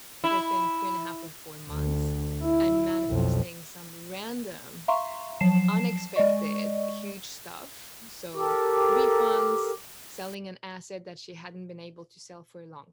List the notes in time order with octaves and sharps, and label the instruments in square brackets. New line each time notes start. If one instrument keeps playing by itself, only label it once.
[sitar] E4
[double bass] D2
E4
B1 F2
[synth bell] E5 F5 A#5 C6 C#6
F3 F#3 A5 C7 E7
G#3 D5 D#5 C#6
[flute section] G4 A4 A#4 D6